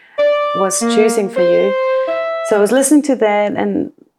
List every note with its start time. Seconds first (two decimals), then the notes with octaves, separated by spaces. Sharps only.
0.17 D5
0.81 A#3
1.36 C5
2.07 E5